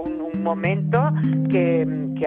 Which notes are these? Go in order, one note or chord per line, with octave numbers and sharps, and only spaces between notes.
D#4
G3
D#3
D#3
C4
C4